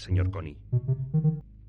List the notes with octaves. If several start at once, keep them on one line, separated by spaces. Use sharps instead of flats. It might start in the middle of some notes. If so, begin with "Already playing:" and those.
F#2
B2
C3
D#3
D#3